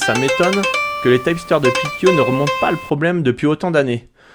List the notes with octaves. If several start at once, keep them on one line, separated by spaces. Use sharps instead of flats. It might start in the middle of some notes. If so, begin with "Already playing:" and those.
G4
A4
C5
C5
D5
C5
D5
C5
C5
D5
C5
C5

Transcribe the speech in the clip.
Ça m'étonne que les typesters de Pikio ne remontent pas le problème depuis autant d'années.